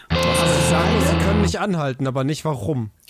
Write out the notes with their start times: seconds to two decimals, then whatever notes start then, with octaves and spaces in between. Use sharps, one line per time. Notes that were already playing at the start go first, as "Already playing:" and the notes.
0.11 E2 C5